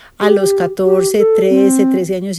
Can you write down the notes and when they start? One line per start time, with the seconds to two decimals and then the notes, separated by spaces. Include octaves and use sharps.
0.22 G4
0.86 G4
1.18 A4
1.50 C4